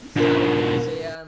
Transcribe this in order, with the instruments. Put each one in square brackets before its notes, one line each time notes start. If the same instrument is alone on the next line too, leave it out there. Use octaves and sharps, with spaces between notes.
[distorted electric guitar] G#2 B2 [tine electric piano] D4 F4 A#4